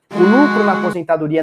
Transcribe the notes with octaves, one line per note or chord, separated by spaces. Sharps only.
G#3 F#4